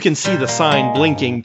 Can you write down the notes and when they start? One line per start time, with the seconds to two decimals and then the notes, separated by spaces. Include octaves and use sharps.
0.24 A#2 G3
0.48 A#3
0.71 G#3
0.95 G2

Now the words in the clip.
can see the sign blinking,